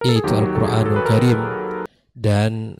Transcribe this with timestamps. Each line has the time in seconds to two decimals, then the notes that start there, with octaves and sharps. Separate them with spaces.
0.01 A#4
0.09 A4
0.16 G#4
0.24 D#2 D#3 F#3 G4
0.44 F#4
0.55 A4
0.65 G#4
0.86 A4
0.96 B4
1.05 A#4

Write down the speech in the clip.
yaitu Al-Qur'anul Karim dan